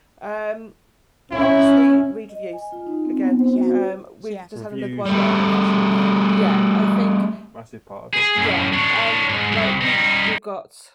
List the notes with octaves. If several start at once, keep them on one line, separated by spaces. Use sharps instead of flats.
C#4 E4
D#5
G#5
F4
D#4
C4
B3
C5
F#4
G3 A3
G#4
F#2 A2
D4 C#5
G#2
C2
G3 D#4